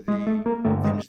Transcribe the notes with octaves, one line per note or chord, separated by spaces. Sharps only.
G#3
A3
A#3
G1 G2 D3 A3
G#3